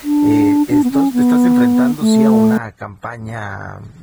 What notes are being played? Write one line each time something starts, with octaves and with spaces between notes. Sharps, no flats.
D4
D4
B3
C#4
B3
A3